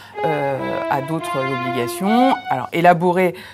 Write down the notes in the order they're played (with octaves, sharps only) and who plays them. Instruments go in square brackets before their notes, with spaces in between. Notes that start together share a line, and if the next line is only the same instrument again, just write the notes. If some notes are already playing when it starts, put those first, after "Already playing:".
[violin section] G#4
E4
F4
F#5